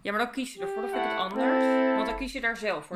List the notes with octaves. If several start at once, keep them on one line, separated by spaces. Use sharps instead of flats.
G4
A3 E4 F#5
C4 E4 A4